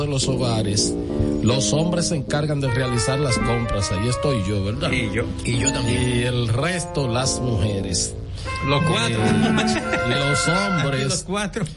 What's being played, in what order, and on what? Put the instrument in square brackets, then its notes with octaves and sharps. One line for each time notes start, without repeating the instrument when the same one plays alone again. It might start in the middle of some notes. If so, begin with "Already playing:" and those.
[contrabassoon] F#1
A#1
D2
G#2
D#2
[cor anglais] A#4
G4
A4
C5
G4
D5
D#4
D#4
C#5
[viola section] E3 G3 C4
[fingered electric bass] C2 A#3 C#4 [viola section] D#5 A5
[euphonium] F3
[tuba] A1
[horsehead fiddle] C5
A3 F#4
C5 F5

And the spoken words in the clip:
de los hogares, los hombres se encargan de realizar las compras. Ahí estoy yo, ¿verdad? Y yo. Y yo también. Y el resto, las mujeres. Los cuatro. Eh, los Aquí hombres los cuatro.